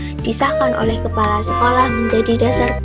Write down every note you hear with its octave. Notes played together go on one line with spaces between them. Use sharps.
D#5
A#4
D6
F4 C5 D6
G4 B4
B4 D#5 G5